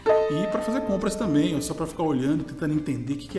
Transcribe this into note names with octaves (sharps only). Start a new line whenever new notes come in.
A4 D#5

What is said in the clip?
e para fazer compras também, ou só para ficar olhando, tentando entender o que que